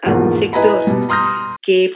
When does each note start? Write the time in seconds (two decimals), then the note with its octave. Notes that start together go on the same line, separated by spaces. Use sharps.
0.06 E2 G#2 B2 F3 A#3
0.53 E4 B4 D#5 G#5 A#5 B5
0.87 B2 G3
1.09 A#5 C6 D#6 F6 G6 A#6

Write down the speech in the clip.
a un sector que